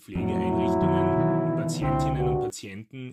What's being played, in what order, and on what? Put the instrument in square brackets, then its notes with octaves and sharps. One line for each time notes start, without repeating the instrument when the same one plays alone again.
[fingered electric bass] F2 A2 [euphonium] F#3
[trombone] E4
[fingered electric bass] F#2 D#3 F3
B2 D#3 E3
[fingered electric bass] C2 D3 [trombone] C4 [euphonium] E4
[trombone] G2 [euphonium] F#4